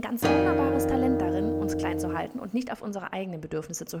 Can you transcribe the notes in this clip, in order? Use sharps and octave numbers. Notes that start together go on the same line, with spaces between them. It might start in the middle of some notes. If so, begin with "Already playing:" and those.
F2 D#3 G#4 D5 G#5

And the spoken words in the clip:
ganz wunderbares Talent darin, uns klein zu halten und nicht auf unsere eigenen Bedürfnisse zu